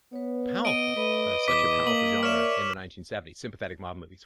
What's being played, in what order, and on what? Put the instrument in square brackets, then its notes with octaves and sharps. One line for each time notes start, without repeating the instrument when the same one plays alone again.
[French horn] B3 [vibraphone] B4 C#5
[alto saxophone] D#5 [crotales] D7 D#7
[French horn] A3 [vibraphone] B4 B5
[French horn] E2 [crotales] D6 B6
[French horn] A#3 [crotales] F#7
[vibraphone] A#4 D5 E5 [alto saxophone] C#5 [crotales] F6 E7